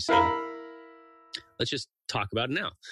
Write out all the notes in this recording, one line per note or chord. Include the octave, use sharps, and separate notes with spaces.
E4 A#4 F5 A#5 B5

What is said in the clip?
So let's just talk about it now.